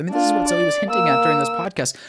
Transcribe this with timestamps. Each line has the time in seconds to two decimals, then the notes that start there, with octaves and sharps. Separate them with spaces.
0.10 D4 F4
0.48 D5
0.88 A#3 E6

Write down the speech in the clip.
I mean, this is what Zoe was hinting at during this podcast.